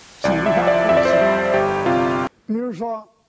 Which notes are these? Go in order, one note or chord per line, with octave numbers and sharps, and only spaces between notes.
C2 D5
E5
F3
D5
F2 E5
D5
C5
D5
G3
G1 G4
C3 F4